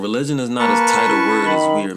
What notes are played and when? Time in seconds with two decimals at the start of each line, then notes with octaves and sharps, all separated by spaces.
0.60 A#3 A#4 B4 A5 C#6
1.07 C#4 E4
1.45 D#3 B5